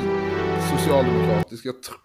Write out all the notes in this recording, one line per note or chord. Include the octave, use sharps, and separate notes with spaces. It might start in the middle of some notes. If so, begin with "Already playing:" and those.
Already playing: F#2 E3 G3 G4
F#2 E3 G3 F#4 A4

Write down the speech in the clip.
socialdemokratisk, jag,